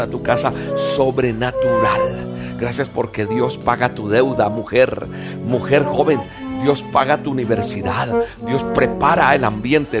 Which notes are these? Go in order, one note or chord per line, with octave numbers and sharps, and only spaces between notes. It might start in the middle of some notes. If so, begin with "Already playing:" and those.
Already playing: C3 E3 G#3
D5
C#5
B2 F#3 C5
C#3 E3 G3 A4
D#4
C#3 F#3
D4
C#4
C4
B2 G#3
A#3
B3
A#3
A2 F#3 A#3